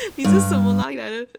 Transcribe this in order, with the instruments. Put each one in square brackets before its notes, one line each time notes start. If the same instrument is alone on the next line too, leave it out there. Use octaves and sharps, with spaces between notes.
[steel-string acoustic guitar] G2